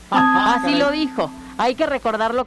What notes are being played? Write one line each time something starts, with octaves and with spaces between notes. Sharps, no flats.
C4 A5 D#6 G#6